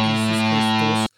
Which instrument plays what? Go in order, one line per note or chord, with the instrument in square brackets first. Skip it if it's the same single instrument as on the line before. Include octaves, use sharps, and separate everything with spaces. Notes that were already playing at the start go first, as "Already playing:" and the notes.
Already playing: [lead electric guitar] A2